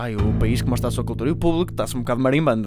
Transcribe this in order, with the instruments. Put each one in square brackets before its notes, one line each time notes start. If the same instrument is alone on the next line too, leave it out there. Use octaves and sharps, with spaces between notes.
[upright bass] A1 E2